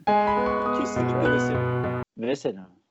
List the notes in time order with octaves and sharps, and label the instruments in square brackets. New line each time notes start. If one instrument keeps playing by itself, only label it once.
[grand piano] G#3 G#5
B5
B3
C#6
B3 D#6
B2
B3 F#6
B2
B2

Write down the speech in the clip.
Abi kesinlikle Ben- Veseli. Mesela.